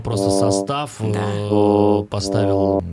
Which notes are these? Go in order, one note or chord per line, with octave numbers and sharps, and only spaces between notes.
G2
G#2
G2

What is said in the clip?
просто состав, э, поставил,